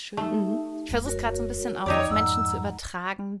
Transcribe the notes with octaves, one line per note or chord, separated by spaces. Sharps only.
A3 D#4 G4 E5
D1 F2 G#3
F#4 A#4 C#5
F2 D#4 G4 C#5 D5 A#5 E6
F2 G#2 F#5 A#5 B5 E6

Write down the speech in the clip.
schön. Mhm. Ich versuche es gerade so ein bisschen auf, auf Menschen zu übertragen,